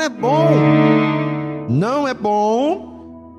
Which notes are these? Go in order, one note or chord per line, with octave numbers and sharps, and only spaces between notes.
D3 A3 D#4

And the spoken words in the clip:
é bom, não é bom